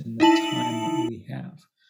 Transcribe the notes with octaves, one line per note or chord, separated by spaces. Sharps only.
D#4 E4 A5 F#7